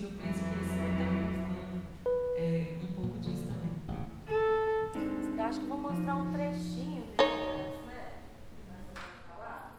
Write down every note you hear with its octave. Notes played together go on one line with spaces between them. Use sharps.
F2 E3 F#3
B4
A#2
A#2 D3 F3
A#2 E3 F#3
A1 G#2 C#3
A4
G#3 C4 D4 D#4
F3 D#4
D#4 C#5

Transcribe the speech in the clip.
E eu penso que esse espetáculo fala é, um pouco disso também. Eu acho que vou mostrar um trechinho dele antes, né? Antes de falar.